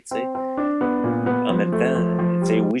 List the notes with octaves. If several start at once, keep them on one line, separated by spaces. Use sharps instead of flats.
C4
C4
D4
B3
A#2
B3
F3
A3
F3
F3
G3